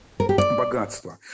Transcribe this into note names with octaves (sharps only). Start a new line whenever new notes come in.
A#4
G4
D5